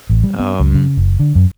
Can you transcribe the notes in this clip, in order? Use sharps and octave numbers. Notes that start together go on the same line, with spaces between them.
A1
G3
B3
C#2
C#3
F#1
D3
F#2